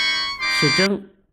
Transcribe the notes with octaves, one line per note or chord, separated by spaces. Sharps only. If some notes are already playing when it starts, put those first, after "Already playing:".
Already playing: G3 A#3 D#4 B5 C#6
G3 A#3 D#4 G4 C6 D6